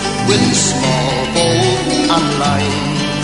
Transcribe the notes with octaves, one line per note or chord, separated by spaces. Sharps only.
A#2 G3 B3 C4 D#4
A#5 B6
A#2 E5 G#5 A#6
C4 D4 D#4 E6